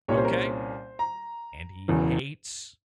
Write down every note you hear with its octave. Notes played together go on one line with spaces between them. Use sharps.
C2 A#2 G3 A#3 C#4 C#5
C5
A#4
C5
A#5
E1 E2 C#3 E3